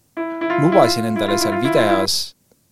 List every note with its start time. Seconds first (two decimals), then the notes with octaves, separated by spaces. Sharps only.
0.17 E4
0.41 E4
0.50 F4
0.72 E4
0.83 F4
1.16 E4
1.28 F4
1.41 E4
1.52 F4
1.65 E4
1.77 F4
1.89 E4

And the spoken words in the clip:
lubasin endale seal videos